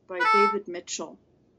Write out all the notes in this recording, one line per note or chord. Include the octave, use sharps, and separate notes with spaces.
B4
A4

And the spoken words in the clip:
by David Mitchell,